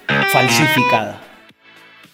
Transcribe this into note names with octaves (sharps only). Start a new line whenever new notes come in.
C#2
G4
A#2
D#4
B4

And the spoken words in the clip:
falsificada.